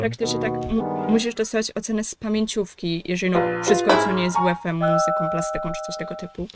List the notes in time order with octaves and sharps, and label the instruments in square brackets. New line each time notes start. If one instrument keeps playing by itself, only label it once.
[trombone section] D#2 B2
G2 D#3 G3 G#3 B3
[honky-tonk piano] A#1 F4 B4
F4 B4
[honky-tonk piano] G#2 G#4 F6 [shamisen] E4
[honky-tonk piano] G#5 A#5 C#6
[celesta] D#5 G5 E6 F#6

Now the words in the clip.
praktycznie tak musisz dostawać ocenę z pamięciówki, jeżeli no wszystko, co nie jest WF-em, muzyką, plastyką czy coś tego typu.